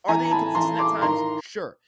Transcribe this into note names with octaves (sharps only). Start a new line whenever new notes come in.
E3 G#5 A#5
A#5
A5 B5
E3 A#5 C6
C6 D6
D#3 A#5 C6